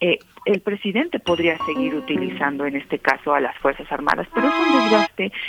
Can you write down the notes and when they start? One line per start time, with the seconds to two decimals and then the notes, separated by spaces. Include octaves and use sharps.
1.27 F7
1.60 C#6
1.75 C4
2.15 F#3
4.31 E4 G#5 C6 D#6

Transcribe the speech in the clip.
eh, el presidente podría seguir utilizando en este caso a las Fuerzas Armadas, pero es un desgaste